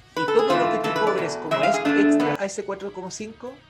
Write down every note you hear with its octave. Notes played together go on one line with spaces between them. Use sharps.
B4
A4
G#4
G#2 E3 A3 F4
F2 E3 A3 A4
B4
D5
E2 B2
A2 E3 G#3 E5
F5
G#4
E2 B2 A3 D4
D3 A3 B3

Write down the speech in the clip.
y todo lo que tú cobres como es extra a ese 4,5,